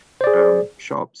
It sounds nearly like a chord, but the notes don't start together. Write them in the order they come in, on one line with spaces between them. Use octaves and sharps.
C5 D5 G#4